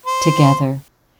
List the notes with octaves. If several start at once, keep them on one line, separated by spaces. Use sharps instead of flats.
C5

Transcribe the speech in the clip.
together.